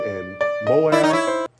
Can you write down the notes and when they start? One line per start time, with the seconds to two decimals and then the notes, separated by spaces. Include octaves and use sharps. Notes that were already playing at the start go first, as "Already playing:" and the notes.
Already playing: D5
0.41 D5
0.67 D#5
0.92 E4 D5
1.03 D#4
1.10 E4 C#5
1.27 C5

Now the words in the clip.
and Moab,